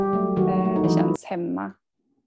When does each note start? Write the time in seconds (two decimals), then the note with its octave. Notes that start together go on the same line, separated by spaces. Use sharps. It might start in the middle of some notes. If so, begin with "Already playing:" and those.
Already playing: G3 G4
0.13 F#3 A3
0.36 D#3 F#3 F#4
0.61 F#3 A3
0.76 D#4
0.84 D#3 E3 E4